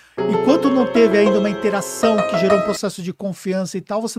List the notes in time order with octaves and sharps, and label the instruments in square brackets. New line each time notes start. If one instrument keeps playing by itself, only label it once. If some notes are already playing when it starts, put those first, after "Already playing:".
[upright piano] C3 F#3 G#4
A4
C5
C#5
C5
E4
G#4
C5
D#5
D#5
E5
D#5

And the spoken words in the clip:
Enquanto não teve ainda uma interação que gerou um processo de confiança e tal, você